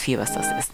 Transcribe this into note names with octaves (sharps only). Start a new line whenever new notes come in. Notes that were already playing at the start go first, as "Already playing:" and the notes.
D#3 G#3 C#4 G5